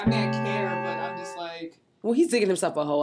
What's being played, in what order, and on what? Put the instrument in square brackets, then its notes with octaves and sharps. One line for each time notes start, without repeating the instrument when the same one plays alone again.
[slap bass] C3 A3 [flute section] G4 C#5 A5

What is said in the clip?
I mean, I care, but I'm just like, Well, he's digging himself a hole.